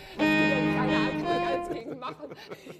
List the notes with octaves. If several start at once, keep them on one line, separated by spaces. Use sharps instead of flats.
F2 D#3 G#3 D#4
D#4
F4